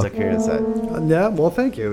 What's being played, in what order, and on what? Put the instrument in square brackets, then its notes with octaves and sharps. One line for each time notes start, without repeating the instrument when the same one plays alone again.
[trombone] A3 [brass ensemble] A#3